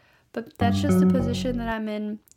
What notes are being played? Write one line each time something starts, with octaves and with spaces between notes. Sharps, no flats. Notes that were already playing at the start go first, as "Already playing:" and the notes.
G2
F#3
F#1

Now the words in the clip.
but that's just the position that I'm in